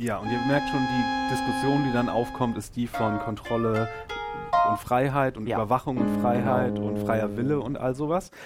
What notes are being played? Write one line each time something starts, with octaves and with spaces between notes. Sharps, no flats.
C4 G#5
C#4 D#4 F5
F4 D5
A4 F5
G#4 A#4
D#5 F5 A#5 C6
G#2 G#3 D4